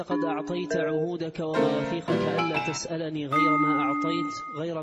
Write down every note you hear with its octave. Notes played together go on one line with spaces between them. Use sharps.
D4
A#4
C#3 A3 A#4 C5
A#2 E3 G3
G#5 E6 D7 F#7
C2 G#5 E7
D4 D#6 C7